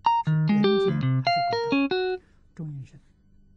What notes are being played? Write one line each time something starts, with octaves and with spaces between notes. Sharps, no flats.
A#5
D#3
G#3
G4
D2
C3
F5
A#4
C#4
F#4